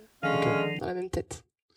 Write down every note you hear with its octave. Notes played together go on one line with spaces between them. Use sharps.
D3 D#3 F3 G#3 C#4 F5